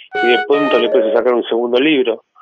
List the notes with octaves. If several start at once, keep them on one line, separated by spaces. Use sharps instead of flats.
G#4 F#5
G#4 D#5
D#4
G#4
D#5
C#5